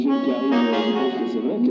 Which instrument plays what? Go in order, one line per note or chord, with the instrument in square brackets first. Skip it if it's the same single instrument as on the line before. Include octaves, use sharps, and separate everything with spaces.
[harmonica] C#4
F#3 A#3 D#4
C#4 F4 G#4
F#4